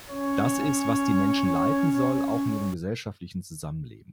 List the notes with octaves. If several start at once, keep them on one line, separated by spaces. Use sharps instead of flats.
C#4 C#5